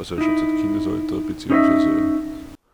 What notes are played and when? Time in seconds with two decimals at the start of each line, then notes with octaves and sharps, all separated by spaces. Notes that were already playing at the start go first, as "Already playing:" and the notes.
0.18 D#4 E4
1.50 C#4 D#4 G4 C5 D#5 E5